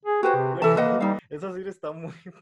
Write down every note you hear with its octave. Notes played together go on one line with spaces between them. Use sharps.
G#4
F#4 G4 B4 C5
C3
E3 A4 E5 A5
A#3 B4 D#5 F#5
G3 D#4 F5